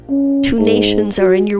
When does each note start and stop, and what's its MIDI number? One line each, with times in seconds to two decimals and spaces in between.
0.10 0.50 61
0.59 1.06 44
1.19 1.42 66